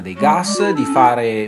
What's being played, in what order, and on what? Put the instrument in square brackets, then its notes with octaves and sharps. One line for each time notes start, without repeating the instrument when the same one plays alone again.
[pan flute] G#3 [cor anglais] C#5
[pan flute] F#3
[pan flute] G#3 [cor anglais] D5
[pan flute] F#4
[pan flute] E4 [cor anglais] B4
[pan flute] D4 [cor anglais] A4
[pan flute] C#4
E4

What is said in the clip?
dei gas, di fare